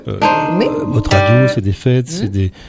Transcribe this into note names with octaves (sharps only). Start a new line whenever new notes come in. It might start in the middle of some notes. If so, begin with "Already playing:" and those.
D4 D#4 C5
G3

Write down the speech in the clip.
euh, Oui. euh, votre radio, c'est des fêtes, c'est des,